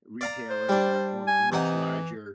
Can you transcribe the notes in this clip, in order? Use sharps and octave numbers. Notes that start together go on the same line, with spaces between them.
D5 F5 A#5
C5
G3 D4
G#5
C3 E3 D#4 F#5